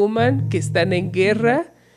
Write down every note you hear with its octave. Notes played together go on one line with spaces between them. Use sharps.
A2 D3
D#3
D#3
D3
D#3
A#3
D3 D4